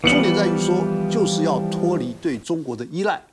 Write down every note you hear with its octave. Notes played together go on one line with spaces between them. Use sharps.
E3 F3 G3 B3 C#7 F#7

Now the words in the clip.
重点在于说，就是要脱离对中国的依赖。